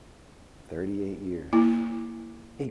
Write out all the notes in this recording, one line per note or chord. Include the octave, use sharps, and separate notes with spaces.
A#3 E4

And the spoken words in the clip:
38 years. He